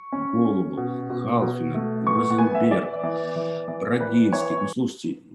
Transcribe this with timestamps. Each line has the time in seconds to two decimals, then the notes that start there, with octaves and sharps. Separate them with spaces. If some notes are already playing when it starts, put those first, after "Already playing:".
Already playing: C#6
0.12 C#4
0.45 C#4
0.77 B2
1.10 B2
1.42 B2
1.74 A3
2.07 E3 C#6
2.30 F#5
2.38 B3 G#5
2.55 E5
2.71 E3 D5
3.03 E3
3.36 E3
3.68 E3
4.00 E3 B4
4.33 E3 C#5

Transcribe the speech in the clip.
Голубов, Халфин, Розенберг, Брагинский. Ну, слушайте,